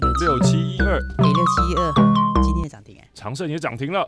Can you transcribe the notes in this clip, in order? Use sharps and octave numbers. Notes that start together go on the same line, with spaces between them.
C2 E6
D#6
E6
C3 F#3
C2 F#6
C3 F#3 C6
C#6
D#6
C2 E6
C#6
C3 E3 G#3 C#6
C6
C2 C6